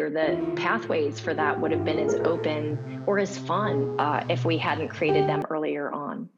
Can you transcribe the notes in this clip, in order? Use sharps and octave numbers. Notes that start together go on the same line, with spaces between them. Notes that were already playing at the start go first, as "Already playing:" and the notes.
E4
E3 F4
D#3
C3
A#2
A2
F#4
G4
F#4
E4
G2 F4
G#2
A4
A2 G#4
A#2 A#4
A4
C3
B2 G#4
A2
G#2
A2
D3
D3 G4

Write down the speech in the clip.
or the pathways for that would have been as open or as fun uh, if we hadn't created them earlier on.